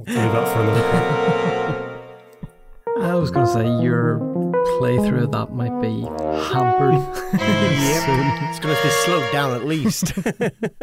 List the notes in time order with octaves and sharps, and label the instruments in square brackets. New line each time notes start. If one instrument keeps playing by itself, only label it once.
[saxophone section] B2 F#3 A#3 C4 A4 A#4
[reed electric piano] A#4
C5
F2
F4
D#5
E3
D#3
C4
F3
B4
G#3
D3
[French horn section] B3
D#2
F#4
[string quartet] G#2 E4 C5
E3 A#4
A#4 C#5 D5 F5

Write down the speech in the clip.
I'll leave that for another point. I was going to say your playthrough of that might be hampered Yep. soon. It's going to be slowed down at least.